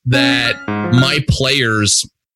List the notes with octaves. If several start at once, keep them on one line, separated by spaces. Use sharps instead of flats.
C#4
B6
F6
G#2
F3
F6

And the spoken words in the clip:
that my players